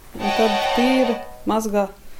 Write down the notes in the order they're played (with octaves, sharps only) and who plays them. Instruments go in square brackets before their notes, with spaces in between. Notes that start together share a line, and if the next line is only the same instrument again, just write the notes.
[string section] B4 C#5 D#5 F#5 G5 A5